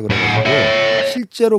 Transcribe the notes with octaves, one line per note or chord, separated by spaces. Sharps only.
A2 F#5
C#5 E5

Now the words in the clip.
그래 가지고 실제로